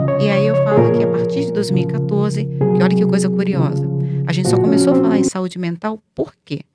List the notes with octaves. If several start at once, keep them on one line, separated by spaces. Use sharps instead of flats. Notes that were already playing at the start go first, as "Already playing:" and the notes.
Already playing: C#3 F3 D#5
C#5
C#5
C#5
G#4
A#2 F3 A#4
C#3 F3
C3 F#3 G#4
C#3 F3
A#2 F3 F#4
C#4
C4